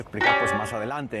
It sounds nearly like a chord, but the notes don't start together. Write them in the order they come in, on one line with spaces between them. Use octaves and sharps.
F#4 G4 C#4 D5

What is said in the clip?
explicar pues más adelante